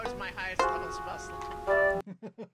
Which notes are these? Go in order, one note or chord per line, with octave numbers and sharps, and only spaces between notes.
B3
F4 F#4 G#4 C5
G3 D5 E5